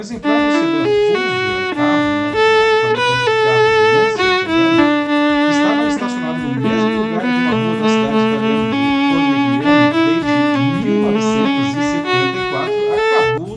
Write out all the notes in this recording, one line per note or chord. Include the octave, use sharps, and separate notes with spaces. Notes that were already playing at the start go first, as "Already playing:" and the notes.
D4
E4
G#4
F#4
D4
A4
B4
A4
F#4
E4
D4
D4
B3
A3
B3
A3
A3
A3
A3
C#4
D4
E4
D4
C#4
G#3
A3
C#4
D4
F#4
F#4
G#4
A4